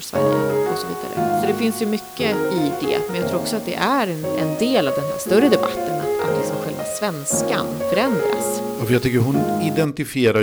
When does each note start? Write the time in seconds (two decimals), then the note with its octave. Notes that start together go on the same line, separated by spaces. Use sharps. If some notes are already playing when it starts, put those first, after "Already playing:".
0.15 C#3 G#3 D#4 C#5
0.32 A#4
0.50 G#4
0.66 F#4
1.17 G#2 D#3 F#3 A#3 F4
1.43 F#4
2.19 D#3 F#3 C4 D#4 G#4
2.32 A#4
2.44 C5
2.57 F4
2.70 F#4
2.83 G#4
3.09 A#4
3.21 C3 D#3 A#3 C#4 C5
4.23 D#3 F#3 C4 D#4 C#5
4.40 D#5
4.58 D#5
4.74 C#5
4.87 C#5
5.00 C#5
5.26 A#2 F3 G#3 G#4
5.38 F#4
5.51 C#5
5.64 C5
5.77 F4
6.02 G#4
6.19 A#4
6.28 D#3 G#3 C#4 C5
6.53 C5
6.79 D#5
7.30 F2 D#3 A#3 C#4
7.80 C#5
7.94 C5
8.06 A#4
8.19 G#4
8.32 A#2 G#3 C#4
9.34 G#2 D#3 G#3 F4